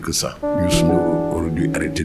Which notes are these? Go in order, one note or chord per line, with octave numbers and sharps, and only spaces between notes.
D4
E3 F#4
G#4 F#5
D#3 C#4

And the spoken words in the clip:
que ça, Youssou aurait dû arrêter